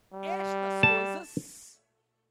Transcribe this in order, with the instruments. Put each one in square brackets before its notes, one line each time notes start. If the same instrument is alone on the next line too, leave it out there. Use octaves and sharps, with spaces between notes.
[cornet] G3
[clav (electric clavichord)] A5